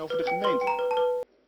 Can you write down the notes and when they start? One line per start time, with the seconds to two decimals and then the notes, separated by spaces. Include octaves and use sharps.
0.10 B4
0.27 G5
0.44 B4 C6
0.61 G5
0.67 A#5
0.79 B4
0.91 A5
0.97 B4